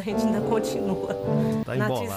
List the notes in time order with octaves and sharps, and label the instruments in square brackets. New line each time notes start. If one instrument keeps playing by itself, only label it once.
[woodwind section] D2 [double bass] A3 A#3
[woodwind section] D2 G#2 C4 [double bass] C#3
[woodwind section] G2
[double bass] D3 A3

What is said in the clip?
a gente ainda continua. Tá na embolado.